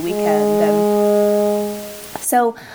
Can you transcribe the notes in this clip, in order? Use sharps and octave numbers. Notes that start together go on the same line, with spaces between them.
G#3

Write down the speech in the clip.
weekend. And so